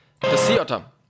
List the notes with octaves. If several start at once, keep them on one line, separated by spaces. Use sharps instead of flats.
C3 F3 G#3 C5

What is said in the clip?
das Sea Otter,